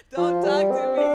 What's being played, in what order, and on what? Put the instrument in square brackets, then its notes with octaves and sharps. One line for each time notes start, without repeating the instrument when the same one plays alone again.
[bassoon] F3
G3
C4
D4